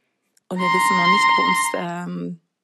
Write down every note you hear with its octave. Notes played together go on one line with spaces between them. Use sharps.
A#5 C6